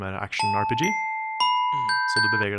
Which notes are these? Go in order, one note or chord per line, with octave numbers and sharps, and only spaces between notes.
A5
C7
B5
G6
G6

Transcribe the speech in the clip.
mer action-RPG. Mm. Så du beveger